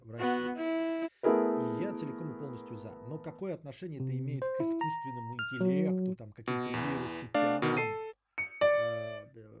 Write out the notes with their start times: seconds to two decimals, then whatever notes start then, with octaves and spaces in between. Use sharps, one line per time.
0.18 B3 F#4
0.56 E4
1.23 A3 B3 E4 G#4 A#4 B4
4.00 C3
4.42 C5
4.60 E4
4.81 A#5
5.39 F6
5.61 F#3
6.47 B2
6.74 E2 E3
7.34 A3 D4 D5 F5
7.62 B2 D#3
7.77 A4 C7 D#7
8.38 C#7
8.61 D5